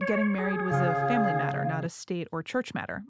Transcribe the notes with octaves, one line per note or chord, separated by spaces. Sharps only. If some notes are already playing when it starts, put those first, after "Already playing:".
C#5
G#4
C#3 F4 F5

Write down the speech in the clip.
Getting married was a family matter, not a state or church matter.